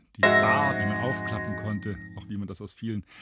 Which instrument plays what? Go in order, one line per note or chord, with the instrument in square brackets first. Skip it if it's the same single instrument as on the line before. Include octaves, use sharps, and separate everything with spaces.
[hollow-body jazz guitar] F2 G#2 C5 [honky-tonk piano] G#3 F#4 [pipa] E5 [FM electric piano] A#6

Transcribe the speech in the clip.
die Bar, die man aufklappen konnte, auch wie man das aus vielen